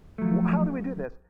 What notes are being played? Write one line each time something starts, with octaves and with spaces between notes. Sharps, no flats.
F3 F#3 A3